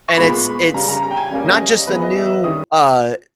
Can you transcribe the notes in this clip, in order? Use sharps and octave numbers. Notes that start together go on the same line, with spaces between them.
C#6
A#2 G#3 B3 B5
C#3 G3 C#4 A#5
A#5
A#5
G5
G#5
C#3 G3 A#3 C#4
D#5
E3 G#3 B3 B4
D#5
E5
D#3 G3 C#4 D#6